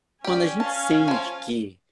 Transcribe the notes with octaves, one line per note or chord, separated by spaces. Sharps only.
C#4 G4 D5 G#5
C#5 F5 A5
F3 F4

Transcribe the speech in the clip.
quando a gente sente que